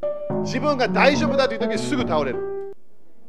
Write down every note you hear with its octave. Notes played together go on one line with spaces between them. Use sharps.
D5
G#1
F#3
F#1
C#5
A3
B2
A#1
G4